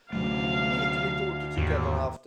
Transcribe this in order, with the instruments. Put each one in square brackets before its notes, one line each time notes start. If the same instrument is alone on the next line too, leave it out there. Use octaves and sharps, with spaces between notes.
[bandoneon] D2 [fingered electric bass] C3 F#3 A3 [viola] F5
[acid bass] D#2 [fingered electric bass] G#2